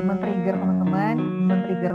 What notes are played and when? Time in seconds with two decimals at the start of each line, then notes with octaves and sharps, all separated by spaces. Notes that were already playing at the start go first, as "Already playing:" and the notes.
Already playing: F#3
0.23 A#3
0.55 F#2
0.87 D#3
1.18 F#3
1.50 A#3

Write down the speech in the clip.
men-trigger teman-teman men-trigger